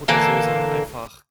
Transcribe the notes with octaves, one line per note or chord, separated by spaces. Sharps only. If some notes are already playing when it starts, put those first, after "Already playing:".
D3 E3 A#3 A4